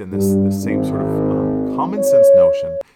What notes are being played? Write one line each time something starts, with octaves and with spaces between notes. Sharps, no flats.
G2
G#1
C#5